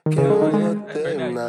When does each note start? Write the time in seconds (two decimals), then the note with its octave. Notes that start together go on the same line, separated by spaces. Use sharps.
0.06 D#3
0.18 C#3
0.30 G#3
0.42 D#3
0.54 G#3